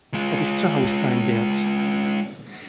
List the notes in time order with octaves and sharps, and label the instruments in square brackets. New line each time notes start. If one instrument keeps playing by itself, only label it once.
[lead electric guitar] G#3 F4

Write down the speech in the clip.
ob ich zu Hause sein werde.